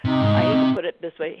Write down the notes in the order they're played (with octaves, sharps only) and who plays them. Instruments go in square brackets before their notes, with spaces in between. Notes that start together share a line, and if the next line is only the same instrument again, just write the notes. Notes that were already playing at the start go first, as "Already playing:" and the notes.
[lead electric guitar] C3 [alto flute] D#4
[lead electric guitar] G#2
B2
C3